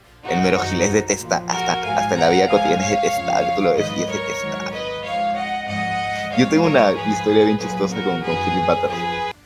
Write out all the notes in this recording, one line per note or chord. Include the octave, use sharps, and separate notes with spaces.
D#4 F#4
F#2 D#3 F#3 D#4 F#4
A#2 F3
F#4 A#4
G#2 F3 F5 G#5
F#5 A#5
G#2 F3 F5 G#5
C#5 F5
F2 C#3 F3
G#2 D#3 F#3 B4 D#5
A#4 C#5
G#2 D#3 F#3
B4 D#5
G#2 F3 C#5 F5
D#5 F#5
G#2 F3 D#5 F#5
G#2 F#3 C#5 F5
A#4 C#5
G#2 F3 G#4 B4
A#2 F#3 G#4 B4
F#4 A#4
F#2 D#3 F#3 G#4 B4
F2 F3 G#4 B4